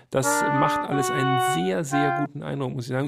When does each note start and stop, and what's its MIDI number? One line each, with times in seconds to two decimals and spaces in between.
0.24 0.82 62
0.24 0.46 70
0.54 0.80 68
0.92 1.54 66
0.92 1.73 78
1.92 2.24 65
1.92 2.17 79